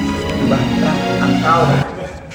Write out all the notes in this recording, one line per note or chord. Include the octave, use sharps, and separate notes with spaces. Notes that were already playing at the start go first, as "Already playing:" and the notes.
Already playing: F2 D#3 G#3 C#4 B5
A#2 F#3 A#3 C#4 A#5
G#5
B2 F#3 C#4 F5
F#5
F2 C#3 F#3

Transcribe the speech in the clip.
dibantah atau